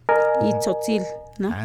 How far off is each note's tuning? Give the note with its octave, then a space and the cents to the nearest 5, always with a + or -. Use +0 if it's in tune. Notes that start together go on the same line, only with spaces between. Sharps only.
A#4 +0 D#5 -30 G#5 +15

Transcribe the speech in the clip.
y tzotzil, ¿no?